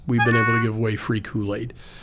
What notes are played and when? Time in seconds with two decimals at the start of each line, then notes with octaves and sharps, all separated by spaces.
0.19 G#5
0.25 D5
0.32 F#4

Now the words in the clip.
We've been able to give away free Kool Aid.